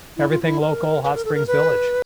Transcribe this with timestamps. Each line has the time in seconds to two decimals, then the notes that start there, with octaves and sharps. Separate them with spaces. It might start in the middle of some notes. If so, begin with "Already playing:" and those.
0.17 E4
0.30 F4
0.42 E4
0.61 A#4
1.03 B4
1.15 A#4
1.25 A4
1.34 A#4
1.47 B4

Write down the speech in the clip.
everything local hot springs village